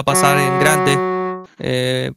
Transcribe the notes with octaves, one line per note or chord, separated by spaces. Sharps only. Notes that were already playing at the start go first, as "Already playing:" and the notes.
F#3